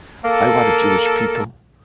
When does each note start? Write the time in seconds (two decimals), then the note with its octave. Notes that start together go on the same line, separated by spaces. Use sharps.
0.24 A#3 A4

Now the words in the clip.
I want a Jewish people